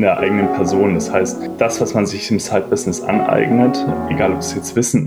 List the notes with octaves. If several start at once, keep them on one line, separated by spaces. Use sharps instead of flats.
C#3 G#4
C#3 F#4
F#3 B3
F#2 A3
F#2 B3
E4
F#3 F#4
G#3 E4
G#3
G#3
B2
B2
G#3
C#3 F#4
C#3
F#4
C#3
E2
C#3
F#3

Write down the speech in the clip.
der eigenen Person. Das heißt, das, was man sich im Side-Business aneignet, egal ob es jetzt Wissen